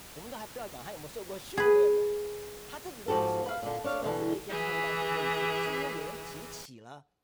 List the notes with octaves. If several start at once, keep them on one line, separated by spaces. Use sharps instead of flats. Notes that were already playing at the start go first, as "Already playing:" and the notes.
G#4 B4
G#2 F3 F#4 G4 A4
B4 F5
A#2 D3
D4 C#5 F5
B2 D3 E3 B3
E3 G#4